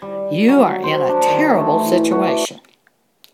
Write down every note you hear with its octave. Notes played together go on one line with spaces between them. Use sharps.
G3
F#3
C5
D4
D#3
A#5
A3
E3
F#4
D5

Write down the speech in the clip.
you are in a terrible situation.